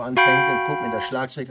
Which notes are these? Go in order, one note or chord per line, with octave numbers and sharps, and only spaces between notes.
F#4 F5 G5 B5 G6 D7